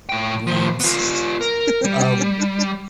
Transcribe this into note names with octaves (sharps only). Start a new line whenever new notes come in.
A2 G5
D#3 F3
B3 F4
A#4
G3